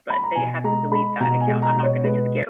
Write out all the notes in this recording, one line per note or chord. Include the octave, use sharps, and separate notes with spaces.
B5
A#5
B2 G#5
G#3 A#5
G#3 B5
B2 A#5
G#5
G#3
A#5
B2
C#5
G#3 B4